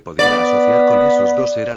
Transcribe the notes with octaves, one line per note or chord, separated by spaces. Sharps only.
B3 D5